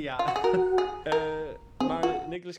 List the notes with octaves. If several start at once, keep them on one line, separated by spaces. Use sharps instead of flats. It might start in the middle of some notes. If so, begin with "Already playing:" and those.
F4
F#4
G#4
F#4 A#4
G#4
A#4
C4 G#4
F4 F#4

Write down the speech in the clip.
Ja. Eh, maar Nicolas